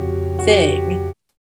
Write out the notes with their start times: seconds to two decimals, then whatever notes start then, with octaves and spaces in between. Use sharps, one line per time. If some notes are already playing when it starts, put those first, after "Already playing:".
Already playing: F2 C#3 F#3 F#4 G4 C#5
0.39 F#4
0.49 G4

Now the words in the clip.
thing